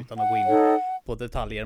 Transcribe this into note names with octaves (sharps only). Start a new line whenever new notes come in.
F#5
D#4 A4 C#5